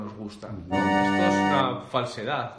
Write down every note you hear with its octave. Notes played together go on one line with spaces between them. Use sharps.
G2 D5 F#5 A#5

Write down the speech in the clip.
nos gusta, ¿no? Esto es una falsedad,